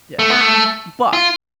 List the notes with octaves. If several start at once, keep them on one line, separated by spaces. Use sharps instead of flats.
A3
B3
A3
F4